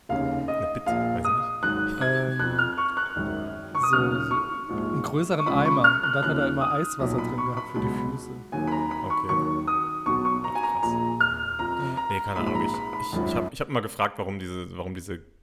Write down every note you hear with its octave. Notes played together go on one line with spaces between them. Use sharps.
F1 D#2 C#3 F5
D#5
A#1 A#2 F3 F5
D#6
G#1 G#2 F#3 F#6
G#6
F2 F3 F#6
F6
C#6
F#6
G#1 F#2 D#3 F#3
C#6
D#6
D#2 C#3 F#3 F6
C#6
A#1 G#2 F3
C#6
C#2 C#3 F3 B5
C#6
F6
F#6
D#2 C#3 F3 F#6
D#6
B1 A#2 F#3
B5
C#6
B5
C#2 B2 F#3 B5
D#2 D#3 F#3 G#5
B5
A#5
B5
C#6
D#2 D#3 F#3 C#6
D#6
B1 B2 F#3 C#6
C#6
A#5
G#5
A#5
A#1 A#2 F3 A#5
F6
F2 F3 A#5
A#5
A#1 G#2 F3 B5
B5
A#5
B5
B5
G#1 F#2 F3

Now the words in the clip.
Eine Bit, weiß ich nicht. ähm, so, so einen größeren Eimer und dann hat er immer Eiswasser drin gehabt für die Füße. Okay. Ach krass. Oh Mann. Ja. Nee, keine Ahnung. Ich, ich, ich habe ich hab immer gefragt, warum diese, warum diese